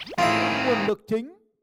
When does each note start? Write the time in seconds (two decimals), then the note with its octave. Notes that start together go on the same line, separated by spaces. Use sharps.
0.18 A2 D#3 C4 E4 F4 G#4 E5